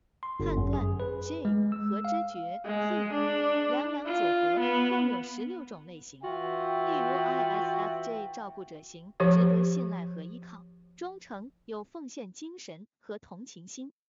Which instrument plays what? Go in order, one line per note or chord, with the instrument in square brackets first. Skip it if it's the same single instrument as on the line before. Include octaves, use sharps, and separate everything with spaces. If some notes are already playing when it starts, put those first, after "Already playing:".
[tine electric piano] C6
G1
F#2
G#4
B4
G#3
E6
F5
[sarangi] G#3
D4
F4
B3
[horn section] E3 F4 F#4 E5 G5
[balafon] F3 G4 C#5